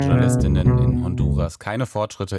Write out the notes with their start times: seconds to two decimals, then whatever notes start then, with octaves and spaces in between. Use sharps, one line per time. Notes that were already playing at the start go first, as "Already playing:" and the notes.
Already playing: C#3
0.12 B2
0.39 C#2
0.65 C#2 B2 B3
0.93 B2
1.19 C#2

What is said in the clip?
Journalistinnen in Honduras. Keine Fortschritte,